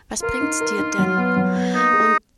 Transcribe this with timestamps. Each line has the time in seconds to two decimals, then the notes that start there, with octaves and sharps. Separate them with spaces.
0.22 F4 A#4
0.41 D#4
0.61 A#4
0.79 D#4
0.99 F#3
1.17 B3
1.36 F#3
1.55 B3
1.74 A#3 D#4
1.93 G#4